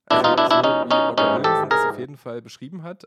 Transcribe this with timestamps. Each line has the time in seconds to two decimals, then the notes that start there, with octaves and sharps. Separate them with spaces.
0.10 E2 B2 G3 D4 E4
0.24 D#4 F4
0.38 D4 E4
0.51 D4 E4
0.64 C#4 D#4
0.91 C#4 D#4
1.17 G#2 E3 G3 C#4 D#4
1.44 G4 A4
1.71 G#4 A#4